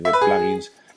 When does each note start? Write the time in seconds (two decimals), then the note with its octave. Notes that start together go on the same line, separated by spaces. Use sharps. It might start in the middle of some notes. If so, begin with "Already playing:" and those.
0.05 E5
0.13 B4
0.22 G#4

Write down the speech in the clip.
de plugins